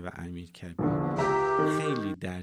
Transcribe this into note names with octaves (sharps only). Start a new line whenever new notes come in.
A#1 E2 D3
C#2 G4 E5 A#5
D#3